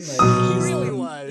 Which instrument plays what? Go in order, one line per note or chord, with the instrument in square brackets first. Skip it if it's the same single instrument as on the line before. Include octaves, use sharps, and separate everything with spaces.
[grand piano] B2 F#3 D#6